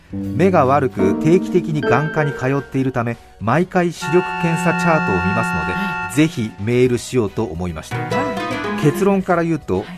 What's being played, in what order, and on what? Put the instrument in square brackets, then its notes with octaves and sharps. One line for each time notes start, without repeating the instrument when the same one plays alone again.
[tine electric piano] G2
[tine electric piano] A3 D#4 [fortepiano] A#3
[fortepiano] A3 A4 [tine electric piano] G6
[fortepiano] A#4
[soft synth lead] F3 [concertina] F#4 A5 F6
[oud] B2 D#3
F#2 B4 E5
D#4 F4
B3 D4 E4
G#3
F4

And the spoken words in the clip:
目が悪く定期的に眼科に通っているため毎回視力検査チャートを見ますのでぜひメールしようと思いました。結論から言うと、はい。